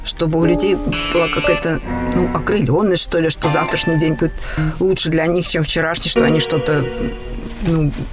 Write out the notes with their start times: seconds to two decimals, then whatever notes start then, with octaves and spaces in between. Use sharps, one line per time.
0.42 D4 G#4
0.93 E3
1.14 D4 A4
1.44 D5
1.83 F2 B2
3.43 C4 D4 F4
3.68 A5
4.57 D#3 F5
6.16 A#3 F#4 A#4 B4 F7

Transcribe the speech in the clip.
чтобы у людей была какая-то ну, окрыленность, что ли, что завтрашний день будет лучше для них, чем вчерашний, что они что-то ну,